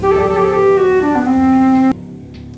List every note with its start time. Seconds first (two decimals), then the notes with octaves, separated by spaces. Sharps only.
0.02 G4
0.11 A4
0.20 G4
0.28 A4
0.36 G4
0.44 A4
0.53 G4
0.77 F#4
1.02 D4
1.15 B3
1.26 C4